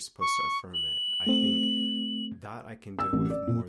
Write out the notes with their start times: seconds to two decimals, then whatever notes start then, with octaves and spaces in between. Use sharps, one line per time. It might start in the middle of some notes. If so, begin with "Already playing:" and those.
0.20 C#6
0.74 F#7
1.27 A3 C4
2.99 E6
3.13 A1
3.30 D5
3.47 A#2